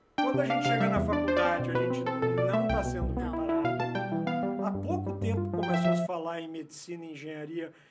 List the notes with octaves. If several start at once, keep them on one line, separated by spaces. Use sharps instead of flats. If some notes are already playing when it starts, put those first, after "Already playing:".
D4 G5
C3
D4 F5
C3 F5
G3 E5
E2
D4 D5
D4 C5
D5
C4 C5
B2
B2 B4
C4
C4 A4
B2 A4
B2 D5
A3 E5
C2 G5
B2
C2
B3
E4
E4
B2 F5
B2 A5
G3 G5
E3
B3 F5
G3
G3
G2
G2
G3
G2
F4
F3
G5
F3 E5
F3 E5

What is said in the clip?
quando a gente chega na faculdade, a gente não está sendo Não. preparado. Não. Há pouco tempo começou a se falar em medicina, engenharia,